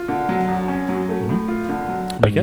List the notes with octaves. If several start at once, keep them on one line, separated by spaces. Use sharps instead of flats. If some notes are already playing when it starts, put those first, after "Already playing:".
Already playing: F4
D3
F#3
F#2
C#4
F#3
A3
A2
F4
D3
F#3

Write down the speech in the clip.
Mhm. Dann Mikesh?